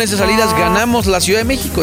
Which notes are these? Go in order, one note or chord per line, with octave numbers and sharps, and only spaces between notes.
A3